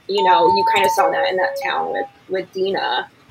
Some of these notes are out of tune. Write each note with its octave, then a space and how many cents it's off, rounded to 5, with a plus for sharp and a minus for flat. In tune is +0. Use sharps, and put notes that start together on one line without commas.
A5 +45
C#5 -5
G5 +40